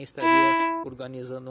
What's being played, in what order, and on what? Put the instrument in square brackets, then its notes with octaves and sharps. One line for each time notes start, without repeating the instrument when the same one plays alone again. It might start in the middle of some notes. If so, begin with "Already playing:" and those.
[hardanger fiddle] E4